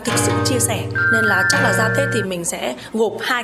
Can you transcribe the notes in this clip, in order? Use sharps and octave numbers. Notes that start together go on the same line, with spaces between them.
G2 A#2 G#3
D#4
F6 G6
F6 A6
A#2 F#3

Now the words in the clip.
thực sự chia sẻ nên là chắc là ra Tết thì mình sẽ gộp hai